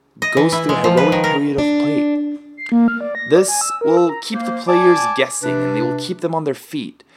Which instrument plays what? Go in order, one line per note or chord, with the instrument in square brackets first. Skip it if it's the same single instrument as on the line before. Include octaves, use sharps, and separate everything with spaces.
[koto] D#5
E3
E4
G#3
F3
B4
D#3
A#4
[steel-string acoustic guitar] D4
[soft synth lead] C7
A#3
F6
D5
A#6
D5
G#5
E6
A#4
E6
A#5
[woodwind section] A#3 C5
D5 G#5 A5 D6
C3 D4 B4